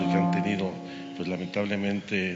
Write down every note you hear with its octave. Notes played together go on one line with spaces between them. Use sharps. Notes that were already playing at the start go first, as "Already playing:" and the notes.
Already playing: F3 C#4 F4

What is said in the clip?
y que han tenido, pues lamentablemente,